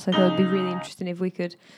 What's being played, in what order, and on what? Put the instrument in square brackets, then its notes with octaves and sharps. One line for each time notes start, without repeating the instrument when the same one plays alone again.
[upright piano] C#2 D#4 G7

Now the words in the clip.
So I thought it'd be really interesting if we could